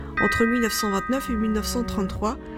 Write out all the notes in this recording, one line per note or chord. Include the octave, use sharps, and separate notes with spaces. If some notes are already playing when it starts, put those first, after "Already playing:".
D#6 G6 A#6 B6 D#7
D#6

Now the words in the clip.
entre 1929 et 1933